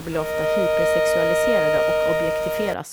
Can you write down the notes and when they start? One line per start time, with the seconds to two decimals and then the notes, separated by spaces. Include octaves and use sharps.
0.16 A#4 D#5